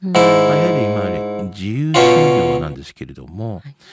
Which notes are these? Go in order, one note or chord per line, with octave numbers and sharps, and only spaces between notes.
G#2 E4
B2 C#4 F4